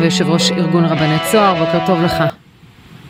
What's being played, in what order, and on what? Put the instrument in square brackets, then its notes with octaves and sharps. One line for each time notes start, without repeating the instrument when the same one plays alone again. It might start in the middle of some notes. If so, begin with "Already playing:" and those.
Already playing: [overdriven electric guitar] F#3 [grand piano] A4
[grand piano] B4
C#5
E5
[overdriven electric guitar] C#3
[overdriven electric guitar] E3 [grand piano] F#5
[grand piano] E5
C#5
C#5
[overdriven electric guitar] E3 [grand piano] E5
[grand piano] F#5
F#5
E5